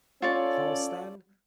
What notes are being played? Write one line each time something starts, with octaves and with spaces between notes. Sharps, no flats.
C#4 F4 A4 C#5 D5 A5